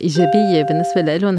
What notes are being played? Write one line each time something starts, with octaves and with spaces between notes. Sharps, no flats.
G4 F5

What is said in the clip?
إيجابية. بالنسبة لهم